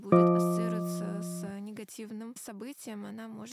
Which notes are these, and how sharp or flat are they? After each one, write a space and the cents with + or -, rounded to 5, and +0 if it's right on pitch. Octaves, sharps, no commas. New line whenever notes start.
F3 +0 D#5 +0 D6 +0